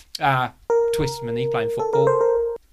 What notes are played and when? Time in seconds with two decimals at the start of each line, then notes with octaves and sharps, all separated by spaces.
0.70 A#4
1.79 A4
1.93 A#4
2.07 C5
2.21 A#4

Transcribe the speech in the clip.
ah, twisted my knee playing football.